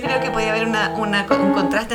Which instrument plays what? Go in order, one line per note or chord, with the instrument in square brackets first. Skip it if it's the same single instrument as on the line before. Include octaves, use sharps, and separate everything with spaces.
[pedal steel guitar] E3 A#4 G5
[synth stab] C#4 [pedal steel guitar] D4 G#4 C#5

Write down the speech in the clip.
creo que podía haber una, una- un contraste